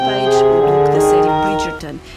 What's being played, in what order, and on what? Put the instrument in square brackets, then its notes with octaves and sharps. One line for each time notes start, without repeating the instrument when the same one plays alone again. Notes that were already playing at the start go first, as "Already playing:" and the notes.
Already playing: [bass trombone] C3 [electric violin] G5
[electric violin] G#4
[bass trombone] D3
[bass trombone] D#3 [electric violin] G#4
[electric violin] A#4